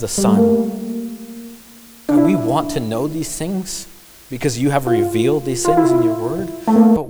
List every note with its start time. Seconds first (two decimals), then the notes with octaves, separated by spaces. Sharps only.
0.18 G3
0.27 A3
0.37 A#3
2.09 D4
2.17 E4
4.87 F4
5.65 F4
5.77 E4
6.68 A3
6.76 A#3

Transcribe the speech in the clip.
the Son? God, we want to know these things because you have revealed these things in your word, but